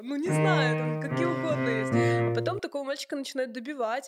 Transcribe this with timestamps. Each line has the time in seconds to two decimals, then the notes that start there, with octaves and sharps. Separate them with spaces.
0.27 D#3
1.09 C3
1.50 C3
1.91 A#2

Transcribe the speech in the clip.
Ну, не знаю, там какие угодно есть. А потом такого мальчика начинают добивать.